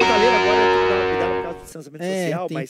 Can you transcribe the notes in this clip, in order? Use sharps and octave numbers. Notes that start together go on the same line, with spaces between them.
F#4 A#4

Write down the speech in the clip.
Hospitaleiro agora tem que dar uma cuidada por causa do distanciamento É, social, tem mas